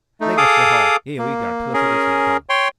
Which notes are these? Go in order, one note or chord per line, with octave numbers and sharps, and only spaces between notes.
A3 D#4
G#4 A4 F5 D6 D#6
A#3
C#4 G#4 A#4
C#5 G5 C6